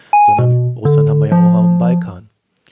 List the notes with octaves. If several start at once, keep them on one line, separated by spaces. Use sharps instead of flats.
G#5
B2
D3
F3